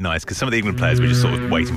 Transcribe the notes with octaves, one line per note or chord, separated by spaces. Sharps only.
B2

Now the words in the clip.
nice because some of the England players were just sort of waiting